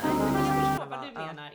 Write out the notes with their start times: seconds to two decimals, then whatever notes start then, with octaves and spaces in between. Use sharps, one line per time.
0.02 D2 D3 G3 C4 D#4
0.18 G#3
0.34 G4
0.50 G4